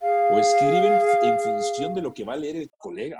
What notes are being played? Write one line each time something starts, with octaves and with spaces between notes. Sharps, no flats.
G#4 F5